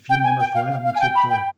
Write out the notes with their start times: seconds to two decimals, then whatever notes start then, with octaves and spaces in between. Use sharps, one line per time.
0.10 G5
0.24 G#5
0.40 G5
0.54 F5
0.70 F5
0.85 F5
0.95 G#5
1.00 G5
1.15 B5
1.30 G5